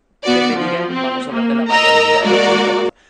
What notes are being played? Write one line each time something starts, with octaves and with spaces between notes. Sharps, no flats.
B3 F#4 D5
F3
C4
A#3
A#4 D#5 A#5 E6
G#3 A#3 F#4 A#4 D5